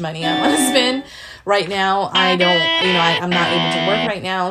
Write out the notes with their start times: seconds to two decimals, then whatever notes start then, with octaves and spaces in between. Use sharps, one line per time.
0.22 D#3 G3 C#4 D#4 G4 F#5 A6
2.16 C4
2.41 E4
2.82 A4 B4
3.32 E2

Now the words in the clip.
money i want to spend. Right now i don't you know I, i'm not able to work right now